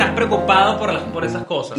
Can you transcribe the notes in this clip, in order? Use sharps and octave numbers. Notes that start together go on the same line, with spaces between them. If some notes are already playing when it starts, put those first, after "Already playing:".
Already playing: F2 D#3 G#3 C4
C5 F5
A#2 F3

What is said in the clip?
Estás preocupado por, las, por esas cosas.